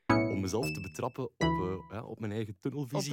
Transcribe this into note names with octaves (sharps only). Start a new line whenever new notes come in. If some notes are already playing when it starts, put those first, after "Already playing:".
B1 A2 B3 C#4 E4 C#7
D#2 E7
D2 E3 B5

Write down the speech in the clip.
om mezelf te betrappen op, uh, ja, op mijn eigen tunnelvisie.